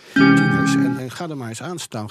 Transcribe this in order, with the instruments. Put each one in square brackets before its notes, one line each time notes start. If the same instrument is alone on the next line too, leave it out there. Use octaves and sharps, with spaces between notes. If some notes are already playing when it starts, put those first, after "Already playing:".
[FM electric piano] C3 E3 G#3 [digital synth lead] C#4 [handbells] G4 G6